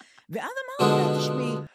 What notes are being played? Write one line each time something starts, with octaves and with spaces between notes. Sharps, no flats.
B2 D3 F3 G#3 B3 D4